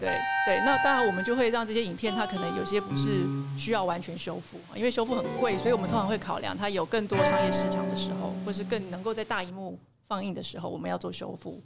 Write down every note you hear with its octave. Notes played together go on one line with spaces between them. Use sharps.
G5 A#5
F#4
G4
C#3
E4 C5
D#3 A#3 F#4 G#4 B4
F4 G5
C3 D#3 G3 B3 D4 G4
F3 F5
C#3 F3 G#3 D4
C3 F#3 D4